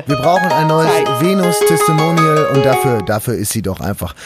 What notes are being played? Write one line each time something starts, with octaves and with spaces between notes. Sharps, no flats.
D#5
F#5
G#5
D#5 A#5
D#5
G#4
D#5
D#5
G#4
G#4 C#6
G#4 D#6
C#5 C#6
C#5 D#6
C#5
G#4
F#4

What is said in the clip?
äh. Wir brauchen ein neues. Venus-Testimonial und dafür, dafür ist sie doch einfach.